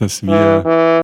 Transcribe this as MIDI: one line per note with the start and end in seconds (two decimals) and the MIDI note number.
0.29 0.56 52
0.65 0.99 52